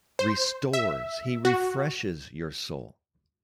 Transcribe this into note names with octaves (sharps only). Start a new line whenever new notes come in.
C5
E5
F#4